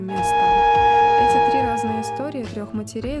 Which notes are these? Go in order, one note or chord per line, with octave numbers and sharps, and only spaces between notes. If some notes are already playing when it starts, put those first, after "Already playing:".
A#4 G#5